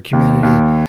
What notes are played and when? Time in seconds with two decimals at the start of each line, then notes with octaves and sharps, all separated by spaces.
0.13 D#2
0.43 D#2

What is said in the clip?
community